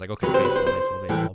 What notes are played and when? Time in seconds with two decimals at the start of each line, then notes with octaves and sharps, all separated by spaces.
0.23 C3 F#3 B4
0.34 C5
0.45 B4
0.56 C5
0.66 C5
1.09 A2 E3 G3